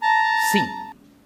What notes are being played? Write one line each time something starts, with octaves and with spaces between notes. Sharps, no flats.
A5 A#5